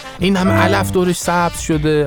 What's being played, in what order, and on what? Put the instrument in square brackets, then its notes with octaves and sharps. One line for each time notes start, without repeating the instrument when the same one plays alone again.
[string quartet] G2 [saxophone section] E4 B4 E5